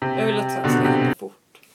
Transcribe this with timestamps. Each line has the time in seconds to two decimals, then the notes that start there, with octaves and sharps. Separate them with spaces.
0.02 C3
0.64 B2 D3
0.85 C3